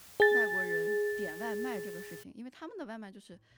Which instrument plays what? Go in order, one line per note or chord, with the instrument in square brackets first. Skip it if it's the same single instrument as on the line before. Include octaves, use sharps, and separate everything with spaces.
[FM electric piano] G#4 A6